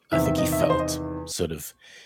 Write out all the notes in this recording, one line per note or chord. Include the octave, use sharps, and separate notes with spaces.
E2 C3 D#3 E5
E5
D#5
E5
D#5
C5
D#5